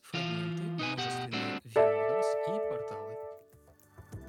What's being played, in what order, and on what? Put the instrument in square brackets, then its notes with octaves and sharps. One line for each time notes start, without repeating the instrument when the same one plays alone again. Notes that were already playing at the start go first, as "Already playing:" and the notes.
[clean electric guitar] E3 F4 F5
D#4 B4 G#5
B2 G4 F#5
G3 A3 C4 D4 F#4
[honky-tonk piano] A4 D5 E5